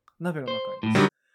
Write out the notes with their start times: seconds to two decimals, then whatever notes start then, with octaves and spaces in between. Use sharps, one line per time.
0.48 C5
0.83 A2
0.95 D3 D#3 F#3 G3